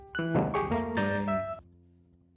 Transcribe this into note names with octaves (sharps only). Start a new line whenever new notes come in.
E3 F#6
D#2 C3 D#3 F#3 G#3 A#3
G4 G#4 C#6
A3 A#3 A#5
G2 D5 A#5 G6 A6
E5 E6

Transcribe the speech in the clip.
nos pueden